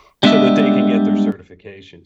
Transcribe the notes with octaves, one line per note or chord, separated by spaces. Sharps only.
G3 G#3 B3 D4 D#5 E5